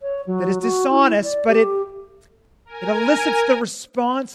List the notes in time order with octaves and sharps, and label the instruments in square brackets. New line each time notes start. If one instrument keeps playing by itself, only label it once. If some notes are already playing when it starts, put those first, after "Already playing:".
[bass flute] C#5
F#3
F#4
E4
D5
G4
[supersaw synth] A#4 G#5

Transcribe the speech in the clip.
that is dishonest, but it, it elicits the response